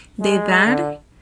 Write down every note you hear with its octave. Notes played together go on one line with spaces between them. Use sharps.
G#3
D3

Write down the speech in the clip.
de dar,